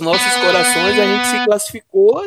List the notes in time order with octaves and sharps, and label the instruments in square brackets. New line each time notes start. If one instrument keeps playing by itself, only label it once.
[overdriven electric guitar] B3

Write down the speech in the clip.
nossos corações, a gente se classificou